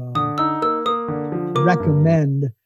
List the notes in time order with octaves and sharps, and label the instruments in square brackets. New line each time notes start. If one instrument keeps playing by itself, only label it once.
[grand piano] D3 [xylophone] D#6
[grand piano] D#4 [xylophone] E6
[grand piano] A#3 [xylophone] E6
[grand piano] A#3 [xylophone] D#6
[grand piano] D3
F3
[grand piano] A#3 [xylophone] D6
[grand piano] G2